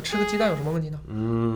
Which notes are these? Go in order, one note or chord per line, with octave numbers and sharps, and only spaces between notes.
G#4